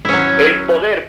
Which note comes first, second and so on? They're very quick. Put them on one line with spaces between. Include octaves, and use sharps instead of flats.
E4 C#4 F#3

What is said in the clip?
el poder